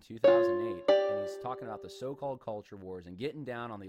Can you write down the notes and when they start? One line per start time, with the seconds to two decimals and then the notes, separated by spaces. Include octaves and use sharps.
0.24 F4 C#5
0.88 G4 D5